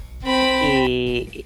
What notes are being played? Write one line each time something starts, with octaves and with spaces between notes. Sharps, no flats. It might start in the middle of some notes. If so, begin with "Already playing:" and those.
C4 B5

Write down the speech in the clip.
Y